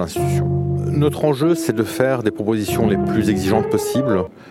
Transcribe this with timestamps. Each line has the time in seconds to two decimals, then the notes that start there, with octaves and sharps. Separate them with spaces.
0.16 F2 C#3 F#3 F4
1.43 E4
2.68 E2 C3 D#3 G3 F4
2.90 F4
3.03 F4
3.11 E4
3.32 F#4
3.47 G4
3.56 G#4
3.63 A4
3.79 G#4
3.95 D5
4.11 A#4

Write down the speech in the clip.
institution. Notre enjeu, c'est de faire des propositions les plus exigeantes possibles,